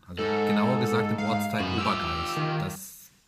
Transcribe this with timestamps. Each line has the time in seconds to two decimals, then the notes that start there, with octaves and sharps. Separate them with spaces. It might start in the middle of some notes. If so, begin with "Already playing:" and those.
0.19 G#2 A4
1.18 F5
1.60 F#2 B3 F#4
1.78 F4 G4 E6
2.36 D#3